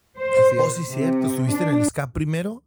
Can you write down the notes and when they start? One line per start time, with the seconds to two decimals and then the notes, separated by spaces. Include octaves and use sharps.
0.18 C5
0.90 C3
1.49 D4